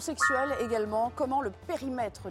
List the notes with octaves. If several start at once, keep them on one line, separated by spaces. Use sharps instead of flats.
C#6 D#6 F6 A6 A#6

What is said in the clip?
sexuelle également. Comment le périmètre